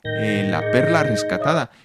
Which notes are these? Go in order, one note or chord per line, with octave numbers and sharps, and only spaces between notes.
A2 D#3 G6 A#6
D#4 G#4 D#5 C#7
C#5 E5 D#6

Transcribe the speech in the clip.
eh, la perla rescatada.